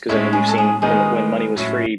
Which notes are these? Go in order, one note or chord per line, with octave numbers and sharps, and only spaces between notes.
A2 G#3 C#4 E4
G#4
A4
G#4
D#3 G#3 B3 D#4 G#4
A2 F#3 C#4 E4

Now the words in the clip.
because I think we've seen when when money was free,